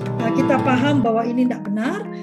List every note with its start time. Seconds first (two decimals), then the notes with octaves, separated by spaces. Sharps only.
0.01 B1
0.20 E3
0.40 A2
0.59 B1
0.78 B1